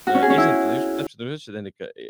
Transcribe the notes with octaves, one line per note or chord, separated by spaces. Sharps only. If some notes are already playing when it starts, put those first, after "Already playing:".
F#4
C#4
G#4
C#4
E4